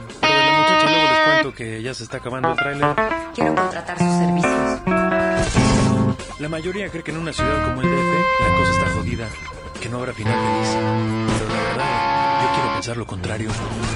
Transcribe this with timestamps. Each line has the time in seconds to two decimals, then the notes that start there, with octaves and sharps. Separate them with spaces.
0.24 D#4
0.86 D#4
2.44 E3
2.58 F5
2.83 D3
2.98 A3
3.11 E4
3.41 D#2
3.57 F#3
4.00 F3
4.43 A3 C4 F#4 D5
4.87 F#3 E4
5.11 F#3 E4
5.56 G#2 C3 F#3 A3
7.39 D#1 D#4
7.84 F3 C5
8.42 G1 F2
10.26 A2 B4 A5
11.50 E3 A3 A#3 C5
11.79 C#4 F4 A5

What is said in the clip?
Pero de la muchacha luego les cuento que ya se está acabando el tráiler. Quiero contratar sus servicios. La mayoría cree que en una ciudad como el DF la cosa está jodida, que no habrá final feliz. Pero la verdad, yo quiero pensar lo contrario.